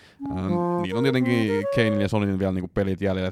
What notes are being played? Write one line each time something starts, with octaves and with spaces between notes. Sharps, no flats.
C#4
F3
A#4
C4
A#4
C#5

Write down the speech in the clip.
Ähm, niin on tietenkin Kanein ja Sonin vielä niinku pelit jäljellä.